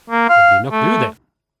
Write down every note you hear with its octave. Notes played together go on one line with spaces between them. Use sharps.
A#3
F5
A3